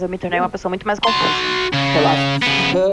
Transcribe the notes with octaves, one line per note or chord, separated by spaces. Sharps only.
F#4 C6
C#3
C#3 B3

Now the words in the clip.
Eu me tornei uma pessoa muito mais confusa. Relaxa. Uh,